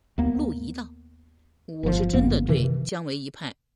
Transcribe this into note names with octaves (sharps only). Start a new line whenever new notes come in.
D#2 A#3 B3
G1 F3
G1 F#2 A#3 B3
C3 D#3 E3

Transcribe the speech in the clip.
陆仪道：“我是真的对姜维一派